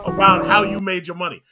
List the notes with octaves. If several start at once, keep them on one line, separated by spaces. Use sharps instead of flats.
E3 F#4
D4
E3 C#5
D5
A2 D5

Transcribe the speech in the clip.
about how you made your money.